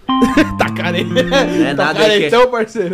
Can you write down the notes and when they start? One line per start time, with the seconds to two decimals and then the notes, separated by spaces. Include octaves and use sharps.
0.09 C4 C6
0.35 G2
0.59 A2
0.85 F3
1.11 F3
1.35 D4